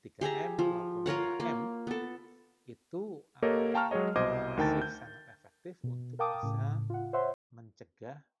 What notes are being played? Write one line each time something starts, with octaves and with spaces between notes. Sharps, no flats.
G4 G#4 E5 A#5
F3
F4 A#4 C#5 F#5
A#3
B3 A4
A#3 G4 A4 A#4 C#5 D#5
F5 G5 A5 A#5 C#6 F6
F#3 G#3 G#4 C#5 D#5
C2 B2 C5 D#5 D6 G#6
D2 D#3 A#4 G5 A5 A6
G6
B2
A#4 F5 G5 A5 D6 D#6
A2 C#3
F4 F#5
C5 C#5 E5 F#5 C6